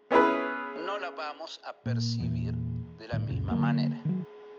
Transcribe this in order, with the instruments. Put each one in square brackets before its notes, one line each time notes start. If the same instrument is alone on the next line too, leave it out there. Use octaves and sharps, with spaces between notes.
[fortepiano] B3 C#4 E4 G#4 B4
[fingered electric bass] A#2
E2 A#2
C2 A2 D#3
C#2 F#2 A#2 C#3
D3 F#3 A#3
D#3 F#3